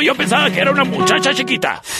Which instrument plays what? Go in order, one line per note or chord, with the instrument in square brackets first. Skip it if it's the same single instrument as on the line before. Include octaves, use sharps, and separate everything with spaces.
[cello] D#3 F#3
[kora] F#4